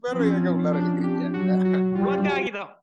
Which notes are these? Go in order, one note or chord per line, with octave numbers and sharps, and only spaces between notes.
F3 C4
C#4
C4
D4
G4
F#3 F#4
F#4
G3 F4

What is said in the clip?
பேரை ஏங்க உள்ளார இழுக்கிறீங்க? புலங்காகிதம்